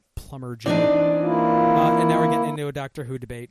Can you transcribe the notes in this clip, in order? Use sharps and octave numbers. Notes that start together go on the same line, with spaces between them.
E3 C4 D4 D#4 D5
A#3 E4 F4